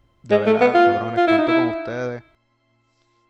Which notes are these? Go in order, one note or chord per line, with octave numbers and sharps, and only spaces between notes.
G#3
A3
B3
F4
F4
E4
D#4
E4